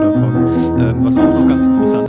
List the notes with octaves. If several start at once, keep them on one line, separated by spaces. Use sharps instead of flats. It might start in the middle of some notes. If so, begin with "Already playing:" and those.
Already playing: D#4
B2
E2
E2
B2
C4
E2 D#4
C4
C4
G#3